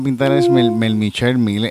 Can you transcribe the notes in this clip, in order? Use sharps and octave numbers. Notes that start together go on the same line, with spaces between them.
F4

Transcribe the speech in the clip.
pintar es Mel, Mel Michel